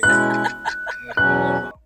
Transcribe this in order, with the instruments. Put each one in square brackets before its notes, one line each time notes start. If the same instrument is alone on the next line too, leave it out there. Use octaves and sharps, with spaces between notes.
[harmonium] B2 G#3 C#4 E4 [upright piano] F#6
[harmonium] E2 B2 F#3 C#4 [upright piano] F#6